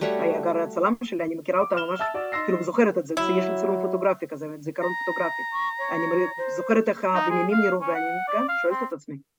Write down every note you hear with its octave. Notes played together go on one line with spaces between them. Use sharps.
G3 A3 F#4 C#5
D6
F6 E7 G7
E5 A5 E6 A6
F#4 D5
D#4 C6 E6 A#6 C7
F#3 E4
A#5
C#6
C#5
C5
D#4
G#4
F5
C#4
F#5
D5
F5
C4